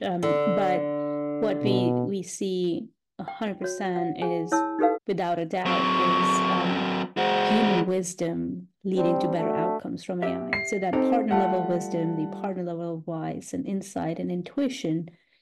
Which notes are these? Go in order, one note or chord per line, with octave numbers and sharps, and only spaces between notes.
D3
B2
G5
F#4 C#5
F#5
G#4 G#5
E4 C#5 A5 E6
D#4 G4 A4 B4 F5
F#3 C4 C#6
G#3 F#4 C5
G3 C4 D4
A3 D4 F#4
G4 E5
C7
C4 D#4 G4 A4
G3 A3 F4 F#5 A5